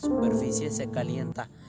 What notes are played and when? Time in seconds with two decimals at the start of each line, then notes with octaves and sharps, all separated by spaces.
0.03 D4
0.11 C4
0.18 A#3
0.26 A2 A3
0.50 A#3
0.72 A2
0.96 E3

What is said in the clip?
superficie se calienta